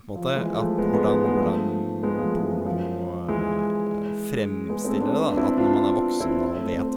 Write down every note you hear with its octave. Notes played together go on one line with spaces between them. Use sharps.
F3
E3 G#3
F3 A3
G#3 B3
G#3 B3
G#3 B3
G#3 B3
F3 A3
G#3 B3
F3 A3
E3 G#3
F3
F3
E3 G#3
G#3 B3
A3 C4
B3 D4
B3 D4
D4
C4 E4
D4 F4
C4 E4
A3 C4
A3 C4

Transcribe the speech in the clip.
på en måte, at hvordan, hvordan porno eh, fremstiller det. da At når man er voksen og vet